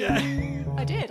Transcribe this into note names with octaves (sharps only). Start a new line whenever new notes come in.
C#3 C#4
D#2
C#3